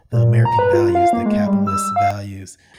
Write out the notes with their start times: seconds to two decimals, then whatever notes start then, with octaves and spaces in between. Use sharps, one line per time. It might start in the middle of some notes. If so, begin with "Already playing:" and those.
0.12 A#2
0.45 A#5
0.59 B4
0.73 F4
0.95 F5
1.13 A#3
1.26 G#3
1.46 G3
1.67 E6
1.96 F5